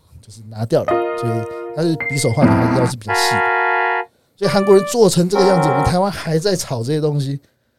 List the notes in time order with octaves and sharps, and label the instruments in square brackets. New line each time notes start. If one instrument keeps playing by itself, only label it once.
[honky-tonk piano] F4 D#5 [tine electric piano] A#4 F5
[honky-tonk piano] C7
[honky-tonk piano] C2 F2 A2 [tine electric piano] B3 C4 E4
[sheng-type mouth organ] F#4 A#4 F5 G#5 A5 B5
D5
[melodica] F#3 C4 C#4 A#4